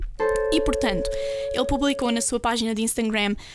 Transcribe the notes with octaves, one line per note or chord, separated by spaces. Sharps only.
A4 C5 C#5